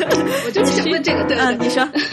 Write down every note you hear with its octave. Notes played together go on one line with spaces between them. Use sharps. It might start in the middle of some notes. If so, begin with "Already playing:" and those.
F#2 C#3 F#3 B3 D#4
F#2 C#3 F#3 B3 D#4
F#1 F2 F3 B3 D#4
F3 B3 D#4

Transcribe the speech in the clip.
我就是想问这个， 对你说，